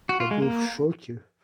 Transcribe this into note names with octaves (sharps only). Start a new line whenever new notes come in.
F#4
F4
G#3
A#3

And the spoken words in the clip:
Я был в шоке,